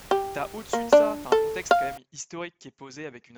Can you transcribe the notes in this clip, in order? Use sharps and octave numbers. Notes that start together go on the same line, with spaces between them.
G4
A#3
D4
A4
F5